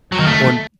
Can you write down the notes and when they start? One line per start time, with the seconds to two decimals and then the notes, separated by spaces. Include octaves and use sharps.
0.12 F#3
0.19 D#3
0.27 A3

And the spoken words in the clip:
Okay. Und